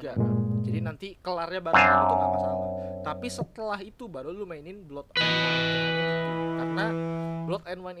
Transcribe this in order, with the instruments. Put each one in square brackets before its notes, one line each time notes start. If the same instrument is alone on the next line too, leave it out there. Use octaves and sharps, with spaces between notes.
[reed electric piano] G2 A#2 G#3
[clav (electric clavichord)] F#2 C4 D4 F5 G#5 A5
[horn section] E3 [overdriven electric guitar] B4 D#5